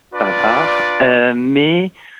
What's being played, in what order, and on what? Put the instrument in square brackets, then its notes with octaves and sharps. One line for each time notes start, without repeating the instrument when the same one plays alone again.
[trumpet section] D4 F4 B4 D5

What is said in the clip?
bavard, mais